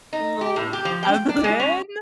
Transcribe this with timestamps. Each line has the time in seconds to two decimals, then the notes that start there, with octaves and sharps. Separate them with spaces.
0.13 D#4
0.41 G4
0.56 A2
0.73 G4
0.85 F3
1.03 G5
1.29 D4
1.44 G#3
1.60 C#4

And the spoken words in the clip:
Non. À peine,